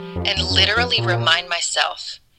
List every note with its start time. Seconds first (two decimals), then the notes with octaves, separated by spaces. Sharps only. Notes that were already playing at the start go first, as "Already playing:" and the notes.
Already playing: F3 G3
0.16 F2
0.37 E2
0.50 F#2
0.57 F2
0.77 F2
0.98 A#2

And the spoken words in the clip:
and literally remind myself